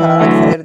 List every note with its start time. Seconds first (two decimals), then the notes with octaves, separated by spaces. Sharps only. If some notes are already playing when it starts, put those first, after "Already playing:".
Already playing: E3 E4
0.21 D3 F#3 A3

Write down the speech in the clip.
acceder